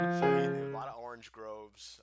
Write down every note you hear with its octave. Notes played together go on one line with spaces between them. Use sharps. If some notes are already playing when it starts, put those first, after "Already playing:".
Already playing: F3
C#3 G#4